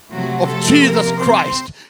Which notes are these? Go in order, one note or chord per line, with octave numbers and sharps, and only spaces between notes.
C3 F3 F#3 A3 F#4
A3 A4
A#3 A#4
C4 C5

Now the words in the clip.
of Jesus Christ